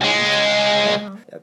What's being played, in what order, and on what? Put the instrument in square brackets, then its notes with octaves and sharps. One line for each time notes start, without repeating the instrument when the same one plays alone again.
[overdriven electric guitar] C#2 G#3